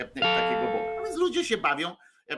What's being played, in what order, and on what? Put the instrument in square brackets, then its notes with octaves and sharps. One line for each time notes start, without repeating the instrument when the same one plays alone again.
[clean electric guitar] A4 F5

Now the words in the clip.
takiego Boga. No więc ludzie się bawią.